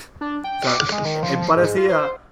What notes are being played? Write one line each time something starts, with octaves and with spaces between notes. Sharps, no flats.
D4
G5
D6
G#3
D#3
F3
G#2
F4
C5